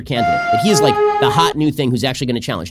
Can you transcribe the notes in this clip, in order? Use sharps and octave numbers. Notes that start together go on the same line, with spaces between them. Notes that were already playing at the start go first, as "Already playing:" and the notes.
F5
G#4